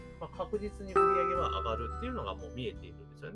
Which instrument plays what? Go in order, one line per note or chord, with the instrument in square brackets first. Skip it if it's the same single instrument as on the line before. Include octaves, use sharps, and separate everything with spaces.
[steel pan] G4 [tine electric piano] D#6 E6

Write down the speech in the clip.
まあ、確実に売り上げは上がるっていうのがもう見えているんですよね。